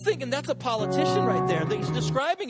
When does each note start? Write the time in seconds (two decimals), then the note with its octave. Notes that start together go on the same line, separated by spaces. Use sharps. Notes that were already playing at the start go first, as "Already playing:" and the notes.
Already playing: B1 B2
0.78 C#2 C#3 F#3 C#4 F#4
1.07 B1 B2
1.36 C#2 C#3
1.49 E3
1.57 D#3
1.66 C#2 C#3
1.82 C#3
1.87 D#2 D#3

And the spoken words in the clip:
thinking that's a politician right there. That he's describing